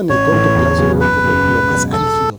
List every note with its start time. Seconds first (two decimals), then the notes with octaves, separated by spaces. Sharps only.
0.09 A1 C#5
0.32 A2 E3 A3 E4
0.55 E2
0.78 C#3 F#3 B3
1.01 F#1 B4
1.24 F#2 C#3 F#3
1.47 C#2
1.70 B2 F#3
1.92 E1 A4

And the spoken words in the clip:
en el corto plazo yo creo que es lo, más álgido